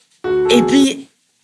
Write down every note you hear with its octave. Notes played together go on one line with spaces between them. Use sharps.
D2 F#4
A4
D2 G#4